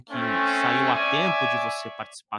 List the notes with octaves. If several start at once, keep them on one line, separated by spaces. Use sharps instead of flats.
A3 C4 C#4
C#5 D5 E5 G#5